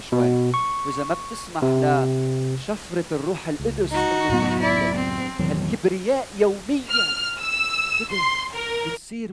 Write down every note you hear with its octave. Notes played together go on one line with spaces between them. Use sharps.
B2
C#6
C3
C#2
D#4 F#4
C#2 F#2 A2 F#3 B3
E4 D5
C4
E1 A1 E2 D#3 F#3
F6
E6
C6
A#4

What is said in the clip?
شوي. وإذا ما بتسمح لشفرة الروح القدس إنه تحلق هالكبرياء يوميا. انتبه. منصير